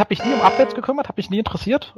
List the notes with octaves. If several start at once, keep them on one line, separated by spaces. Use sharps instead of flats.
G#3 A#3 F5 F#5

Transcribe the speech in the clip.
habe mich nie um Abwärts gekümmert, habe mich nie interessiert.